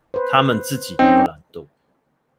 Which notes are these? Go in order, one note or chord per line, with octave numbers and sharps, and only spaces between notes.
B4 C5
C4 C#4 D#4 D#5 G5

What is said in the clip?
他们自己没有懒惰。